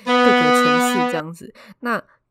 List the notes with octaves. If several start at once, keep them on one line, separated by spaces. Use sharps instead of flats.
B3